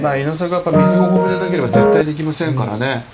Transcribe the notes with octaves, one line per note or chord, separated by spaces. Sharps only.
E3 F#3 A#4 D#5
A#4
G#3 A#4 C#5 F5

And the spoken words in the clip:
まあ稲作はやっぱ水が豊富でなければ絶対できませんからね、